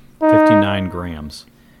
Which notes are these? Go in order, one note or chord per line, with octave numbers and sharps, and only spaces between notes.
D#4